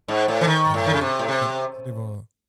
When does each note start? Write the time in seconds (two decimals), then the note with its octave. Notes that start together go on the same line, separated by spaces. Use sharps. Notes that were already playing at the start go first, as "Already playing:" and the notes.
0.08 G#2
0.28 A2
0.41 E3
0.47 D#3
0.74 A2
0.86 D#3
0.94 C#3
1.01 C3
1.19 A2
1.28 C3